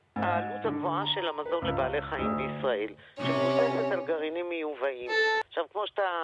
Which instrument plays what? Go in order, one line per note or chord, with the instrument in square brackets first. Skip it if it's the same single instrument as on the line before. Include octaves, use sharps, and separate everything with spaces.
[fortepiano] G#2
D3
A#5
B4
C#2
D2
[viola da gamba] C3 [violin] C#4 C#5
[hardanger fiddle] A4